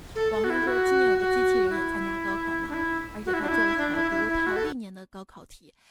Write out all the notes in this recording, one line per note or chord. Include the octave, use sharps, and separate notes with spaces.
A4
A4
F#4
E4
F#4
F#4
E4
D4
E4
F#4
E4
D4
E4
D4
E4
E4
E4
F#4
A4